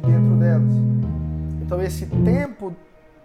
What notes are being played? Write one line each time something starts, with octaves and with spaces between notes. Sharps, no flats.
B2 G#3
D#2
B1 F2 E3 F3